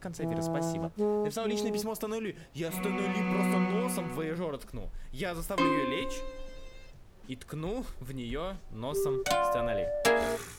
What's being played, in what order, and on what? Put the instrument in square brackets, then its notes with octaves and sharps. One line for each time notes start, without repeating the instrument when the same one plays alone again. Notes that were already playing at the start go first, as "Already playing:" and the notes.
[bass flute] E3
G#3
G#3
[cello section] F#3 B3
[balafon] C#4 D4 F4 [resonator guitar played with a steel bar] C5
[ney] G4
[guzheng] F4 F#5 [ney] D5
[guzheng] A#3 E4 G#4